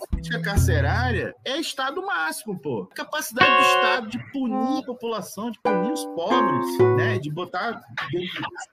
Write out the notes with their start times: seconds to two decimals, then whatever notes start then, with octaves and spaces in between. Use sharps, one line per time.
0.13 E3
0.56 F2 B2
3.41 F#4 C5 C#5
4.50 C4
5.65 D4 B4 G5
6.30 C4 F4 G#4 C5 C#5 A#5
6.79 A2 F#4 B4